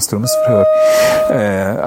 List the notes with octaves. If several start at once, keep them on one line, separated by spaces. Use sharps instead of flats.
D#5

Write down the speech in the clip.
Ströms förhör, eh,